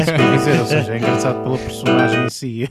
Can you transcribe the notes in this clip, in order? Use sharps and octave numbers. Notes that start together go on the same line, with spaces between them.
A2 G3 B3 D#5 F#5
A2 G3 B3
A2 G3 B3 F#5
G5
D#5 F#5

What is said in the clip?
isso que eu ia dizer. Ou seja, é engraçado pela personagem em si.